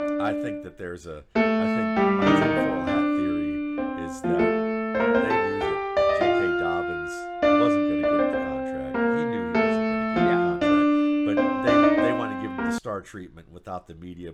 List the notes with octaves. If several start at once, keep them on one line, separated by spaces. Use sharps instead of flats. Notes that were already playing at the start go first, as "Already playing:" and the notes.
Already playing: D4 D5
A3 A4
G3 G4
D4
D#3 D#4
D#3 D#4
C4
D4
C4
F3 F4
A3 A4
C5
A#3 A#4
C4 C5
A4 A5
G4 G5
D5
D#5
F4 F5
D4 D5
D4 D5
C4 C5
C4 C5
A#3 A#4
A3 A4
F3 F4
D4
C4 C5
D4 D5
D#4 D#5
C4 C5
A#3 A#4